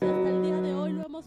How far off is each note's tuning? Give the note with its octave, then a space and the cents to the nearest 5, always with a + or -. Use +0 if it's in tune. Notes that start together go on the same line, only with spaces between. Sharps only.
F#3 +0 B4 -10 D#5 -35